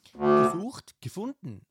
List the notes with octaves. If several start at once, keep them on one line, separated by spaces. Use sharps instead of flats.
D2